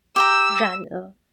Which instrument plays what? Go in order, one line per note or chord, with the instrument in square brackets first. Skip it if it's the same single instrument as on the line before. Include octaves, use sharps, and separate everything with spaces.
[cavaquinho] G4 G5 A#5 [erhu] E6